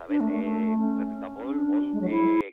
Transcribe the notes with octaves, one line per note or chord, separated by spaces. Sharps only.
D4
A3
A3
A3
C#4
D4
G#3
F#3
E4